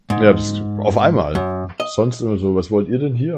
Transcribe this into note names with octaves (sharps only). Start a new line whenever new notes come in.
G#2
F#2
D#5